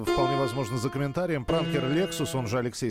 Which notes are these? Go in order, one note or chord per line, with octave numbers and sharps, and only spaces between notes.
F4
E3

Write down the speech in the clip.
э, вполне возможно, за комментарием. Пранкер Лексус, он же Алексей